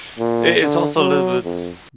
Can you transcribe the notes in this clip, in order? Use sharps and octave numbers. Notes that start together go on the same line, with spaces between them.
A#2
D3
F#3
F2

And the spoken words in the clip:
it's also a little bit